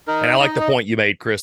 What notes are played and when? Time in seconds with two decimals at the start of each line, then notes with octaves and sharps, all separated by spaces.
0.07 D#4 A#4
0.40 D#4 D#5
0.61 D#5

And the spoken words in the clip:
and I like the point you made, Chris.